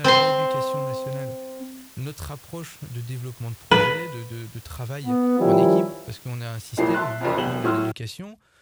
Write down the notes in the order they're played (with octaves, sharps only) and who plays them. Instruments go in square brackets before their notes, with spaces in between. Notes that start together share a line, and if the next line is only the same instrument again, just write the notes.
[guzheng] C4 C6
[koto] B4
[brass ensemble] B3
D#3 F3 G3 C#4 E4
[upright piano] C2 F2 A#2 E3 F#3 C7
E5 A5 C6 F#6
E1 B1 F2
E1 C2 F#3 B3 F#7
A2 F#3 E4 C6 E6 F6